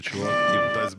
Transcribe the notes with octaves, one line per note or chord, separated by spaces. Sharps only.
D5